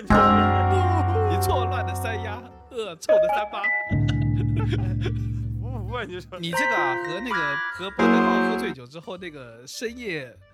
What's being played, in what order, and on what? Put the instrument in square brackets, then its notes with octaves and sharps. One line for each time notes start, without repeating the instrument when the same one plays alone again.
[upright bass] F#2 [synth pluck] G#3 [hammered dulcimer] C4 D4 A#4 [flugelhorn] F#4
[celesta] D#5
G#5
B6
[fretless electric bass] C2 A2 D3
[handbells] C5 A#5 C6 B6
F4
A#6
B5 D6 F6 F#6 G#6 A#6
[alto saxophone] F#3 [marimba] A#3 [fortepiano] E4 G#4 A#4 [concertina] C5